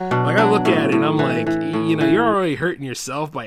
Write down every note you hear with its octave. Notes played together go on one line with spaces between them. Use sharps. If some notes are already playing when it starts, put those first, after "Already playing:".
Already playing: F#3
B2 D4
F#3 D4
A2 E4
A2
E3
E3
A2
E3